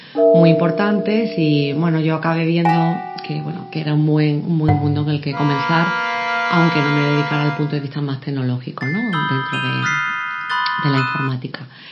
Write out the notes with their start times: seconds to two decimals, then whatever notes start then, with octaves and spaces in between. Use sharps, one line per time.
0.15 D4 A#4 E5
2.65 F#4 G4 G#5
4.68 G#2 F#5
5.32 A#3 B4 F5
8.81 A6 C7
9.13 B5 D#6 E6 G6 G7
9.52 E6 G6 D#7 F7 G7
9.83 D#6 F6 F#6 A6 B6 C7
10.50 B5 C6 D#6 F#6 A6 G7
10.96 D#6 E6 F#6 D#7 E7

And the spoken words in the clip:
muy importantes y bueno, yo acabé viendo que bueno, que era un buen, un buen mundo en el que comenzar, aunque no me dedicara al punto de vista más tecnológico, ¿no? Dentro de, de la informática.